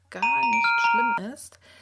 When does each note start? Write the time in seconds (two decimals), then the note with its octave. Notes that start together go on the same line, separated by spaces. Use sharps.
0.22 A#5 D#7
0.43 A#5
0.53 D7
0.64 F6
0.84 A#5